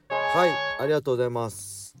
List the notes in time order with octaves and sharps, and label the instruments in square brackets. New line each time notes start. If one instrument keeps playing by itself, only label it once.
[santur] G#3 B4 A5 [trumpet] C#5